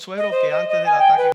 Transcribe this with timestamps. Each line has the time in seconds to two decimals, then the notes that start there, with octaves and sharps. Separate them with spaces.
0.18 D#5
0.31 C5
0.52 D#5
0.69 D#5
0.86 G#5
0.98 G5
1.17 B4